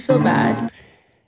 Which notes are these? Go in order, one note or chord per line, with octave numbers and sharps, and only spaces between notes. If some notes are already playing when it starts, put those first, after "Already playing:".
D3
A2
A#2
C#3
A#2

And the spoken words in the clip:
feel bad?